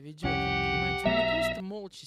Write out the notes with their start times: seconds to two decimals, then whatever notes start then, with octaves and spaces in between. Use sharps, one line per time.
0.24 C2 F2 C#4 G4 F#5
1.05 B1 F#3 B3 E5 A#5